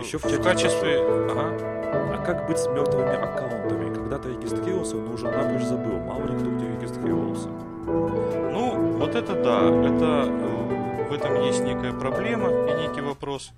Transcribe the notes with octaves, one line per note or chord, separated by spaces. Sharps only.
A2 A3 D5
E5
B4
D5
B4
A2 A3 A4
D5
E5
E5
D3 G3 D5
E5
B4
D3 G3 B4
E5
D5
D5
A2 A3
A2 A3
D5
B2 A3 E5
B2 A3
A2 E3 G3
A2 E3 G3 B4
B4
A4
E4
G4
A2 E3 A3 E4
D4
B3
A2 E3 A3 B3
B3
D4
B2 G3 D4
G4
A4
D5
B2 G3 B4
B2 A3 D5
B4
D5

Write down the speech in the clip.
ещё в чате качестве. Ага. А как быть с мертвыми аккаунтами? Когда-то регистрировался, но уже напрочь забыл. Мало ли кто где регистрировался. Ну, вот это да, это э, в этом есть некая проблема и некий вопрос.